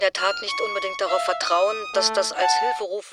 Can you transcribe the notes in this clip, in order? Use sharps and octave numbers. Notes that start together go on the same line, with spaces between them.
F6
C#6
E5 F5
D#6
A3
F#5 A5